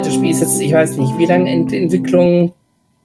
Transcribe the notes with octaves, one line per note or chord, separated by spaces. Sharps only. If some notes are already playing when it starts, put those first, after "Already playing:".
Already playing: G3 C4
C3
E4
C4
G3
C3
E4
A3
E3
C3
C3
A3
E3
C3
C3